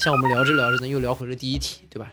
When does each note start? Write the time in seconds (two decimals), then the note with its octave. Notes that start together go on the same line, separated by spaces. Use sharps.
0.01 G6
0.13 D#6
0.25 A#5
0.37 F6